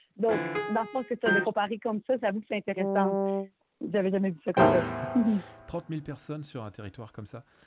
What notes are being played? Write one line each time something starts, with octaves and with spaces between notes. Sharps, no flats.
D3 E3 F3
G#4
D#3 F3 F#3 G6
G3
E2 A2 D#3 G3 C5 G5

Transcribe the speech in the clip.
Donc, dans le fond, c'est ça, de comparer comme ça, j'avoue que c'est intéressant. J'avais jamais vu ça comme ça. 30 000 personnes sur un territoire comme ça.